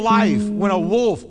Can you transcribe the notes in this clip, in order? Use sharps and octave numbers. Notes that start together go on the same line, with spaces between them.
G#3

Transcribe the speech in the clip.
life, when a wolf